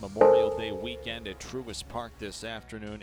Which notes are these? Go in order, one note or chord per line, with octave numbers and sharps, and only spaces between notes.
A4 A#4 C5 G#5 A5